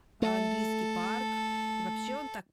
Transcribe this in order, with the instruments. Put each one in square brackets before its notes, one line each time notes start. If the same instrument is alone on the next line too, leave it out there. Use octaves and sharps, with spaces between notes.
[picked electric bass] A3 [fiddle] A4